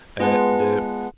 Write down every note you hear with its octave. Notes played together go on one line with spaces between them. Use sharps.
G#3 B3 F4 B4 F#5 A5